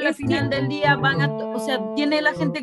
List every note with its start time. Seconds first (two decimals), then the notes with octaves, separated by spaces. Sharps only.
0.22 A2 A3
0.38 A#2
0.53 C3 G3
0.84 D3
0.99 D3
1.11 E3
1.15 D3 A3
2.07 F3
2.36 E3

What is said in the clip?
que- final del día van a, to- o sea, tiene la gente